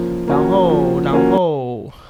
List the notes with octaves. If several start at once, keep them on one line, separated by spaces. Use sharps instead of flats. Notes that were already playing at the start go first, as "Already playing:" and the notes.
Already playing: F3 A#3 C#4
A#3 C#4 F#4
F3
A#3 C#4 F#4